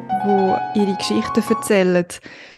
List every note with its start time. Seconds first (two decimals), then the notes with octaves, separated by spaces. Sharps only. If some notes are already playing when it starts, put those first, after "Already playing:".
Already playing: C3 F3 A#3
0.09 F#5
0.20 G#5
0.29 F#5
0.38 G#5
0.48 F#5
0.79 G#5
1.01 C6
1.24 C#6
1.47 C#6